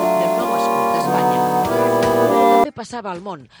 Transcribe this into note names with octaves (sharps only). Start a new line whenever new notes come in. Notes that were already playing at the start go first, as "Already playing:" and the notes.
Already playing: F#3 A3 D4 F4
G3 A#3 C#4 F4
D3 F#3 B3 D#4
A#2 G3 B3 E4 G4
G3 A#3 D4 G4